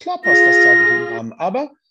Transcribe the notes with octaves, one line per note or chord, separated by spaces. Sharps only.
F4 G#4 A#6